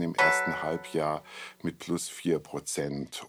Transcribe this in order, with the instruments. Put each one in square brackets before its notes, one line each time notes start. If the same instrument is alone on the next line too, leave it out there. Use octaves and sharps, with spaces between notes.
[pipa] F#3 A4 B4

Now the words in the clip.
im ersten Halbjahr mit plus vier Prozent.